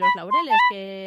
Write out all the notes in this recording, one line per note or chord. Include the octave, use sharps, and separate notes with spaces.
B5
C6
A5
B5